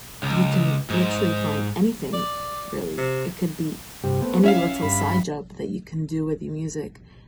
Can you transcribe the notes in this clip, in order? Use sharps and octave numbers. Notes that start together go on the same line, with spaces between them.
C#2
G#2
D5
C3
G2 C3 G4
A3 B3 C4
C#4 E4 E5 F5
G2 B5